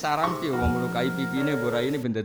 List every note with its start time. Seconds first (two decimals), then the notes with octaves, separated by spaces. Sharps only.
0.24 G#2 C3 C#6
0.53 F3 F#4 A#4
1.37 D3 A4 C#5